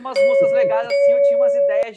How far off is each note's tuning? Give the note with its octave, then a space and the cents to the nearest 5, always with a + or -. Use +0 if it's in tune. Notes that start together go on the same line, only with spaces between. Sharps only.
C#5 -20
C#5 +30